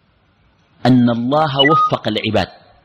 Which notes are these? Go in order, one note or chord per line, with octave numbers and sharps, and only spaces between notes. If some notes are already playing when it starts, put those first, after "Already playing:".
F#7
B6
D#6